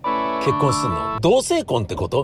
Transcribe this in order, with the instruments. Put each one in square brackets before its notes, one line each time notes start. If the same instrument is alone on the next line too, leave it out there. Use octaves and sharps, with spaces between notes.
[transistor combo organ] A3 C#4 E4 B4 D5 [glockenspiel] B5
[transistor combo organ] D3 A3 D4 [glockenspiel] C#6
[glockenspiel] E6
[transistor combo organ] A3 E4 A4